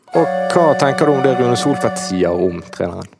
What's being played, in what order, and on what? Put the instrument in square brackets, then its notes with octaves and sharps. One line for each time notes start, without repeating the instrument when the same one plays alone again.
[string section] F#3 [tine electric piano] C#5 F5 [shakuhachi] D5 [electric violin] F#5